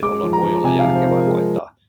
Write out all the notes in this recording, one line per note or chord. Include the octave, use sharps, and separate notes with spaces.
G#3 D6
F3
A#5
F3
C3 G#5
F5
F3
C5
F3 A#4
G#3